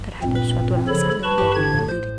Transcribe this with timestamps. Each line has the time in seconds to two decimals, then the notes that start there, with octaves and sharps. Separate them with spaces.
0.23 A#2 C4
0.88 C#3 F3 A4 C#5 B5
1.23 B4 A5 B5 C#6
1.55 D3 D4 G#6